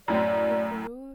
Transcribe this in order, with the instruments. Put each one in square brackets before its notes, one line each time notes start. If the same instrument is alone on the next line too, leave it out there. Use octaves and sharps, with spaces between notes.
[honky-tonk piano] F#2 A2 [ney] D5